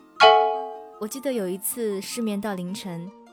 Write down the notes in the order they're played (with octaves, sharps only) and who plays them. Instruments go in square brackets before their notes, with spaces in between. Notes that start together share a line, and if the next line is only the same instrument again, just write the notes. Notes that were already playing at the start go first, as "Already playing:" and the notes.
[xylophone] A4 E5 F#5 G#5 C#6 F6